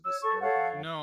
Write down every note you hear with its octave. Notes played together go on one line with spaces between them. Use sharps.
C#5 E6
A4 C#6
A4 C#5 F5 F#5